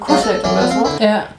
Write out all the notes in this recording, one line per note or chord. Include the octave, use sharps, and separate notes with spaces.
F#3 G#3 C#4 F4
A4
E3 F#3 C#4 D5
F3 B3
C4 F5
D3 E4